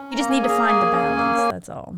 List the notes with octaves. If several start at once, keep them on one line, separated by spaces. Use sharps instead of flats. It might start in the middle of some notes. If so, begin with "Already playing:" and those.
Already playing: C#4
A#5
A#3
G#5
G#4
A#5
A#3 G#5
C#4
A#3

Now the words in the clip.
You just need to find the balance. That's all.